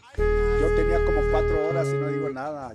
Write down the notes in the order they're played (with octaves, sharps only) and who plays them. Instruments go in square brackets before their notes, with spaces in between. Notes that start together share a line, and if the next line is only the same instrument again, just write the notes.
[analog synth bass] D#1 [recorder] G#4
[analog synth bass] C#3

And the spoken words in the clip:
Yo tenía como cuatro horas y no digo nada.